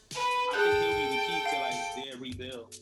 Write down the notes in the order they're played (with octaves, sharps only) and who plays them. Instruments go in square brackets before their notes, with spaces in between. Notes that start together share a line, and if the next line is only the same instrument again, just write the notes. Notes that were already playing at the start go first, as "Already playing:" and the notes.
[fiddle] B4
[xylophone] G#4 F#6 G6 [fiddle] A4 G5
[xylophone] F5